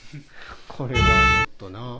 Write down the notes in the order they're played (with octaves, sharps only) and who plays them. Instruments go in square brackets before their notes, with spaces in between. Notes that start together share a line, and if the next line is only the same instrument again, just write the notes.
[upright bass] C2 F#2 [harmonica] A4